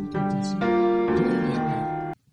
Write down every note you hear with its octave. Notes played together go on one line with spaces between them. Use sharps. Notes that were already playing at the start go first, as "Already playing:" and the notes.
Already playing: D3 G4
G3 G4
A#3 F4
D2
D#3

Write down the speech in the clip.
en tu actuación? ¿Tú qué Muy bien, ma.